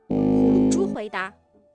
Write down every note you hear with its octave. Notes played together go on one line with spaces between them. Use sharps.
G#1